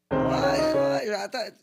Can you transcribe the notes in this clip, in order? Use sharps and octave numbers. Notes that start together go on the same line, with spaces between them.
C#2 C3 D#3 G#3 C4 C5
C#4 C#5
D#4 D#5
C#3 C#4 C#5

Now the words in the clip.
Ah ouais? ouais, ouais, j'entends.